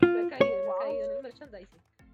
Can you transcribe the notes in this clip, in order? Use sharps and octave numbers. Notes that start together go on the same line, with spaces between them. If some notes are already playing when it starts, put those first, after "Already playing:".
F4
C#5